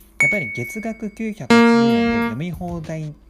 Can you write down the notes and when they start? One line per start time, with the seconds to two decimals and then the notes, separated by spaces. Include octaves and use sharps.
0.20 C#7
1.50 A#3